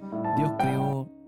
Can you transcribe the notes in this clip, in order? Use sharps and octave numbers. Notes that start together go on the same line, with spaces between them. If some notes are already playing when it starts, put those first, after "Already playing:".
Already playing: G3
A2
A5
A2
G3 G5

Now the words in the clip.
Dios creó